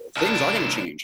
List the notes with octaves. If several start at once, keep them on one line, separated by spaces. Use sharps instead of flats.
C2 D4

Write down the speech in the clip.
things are going to change.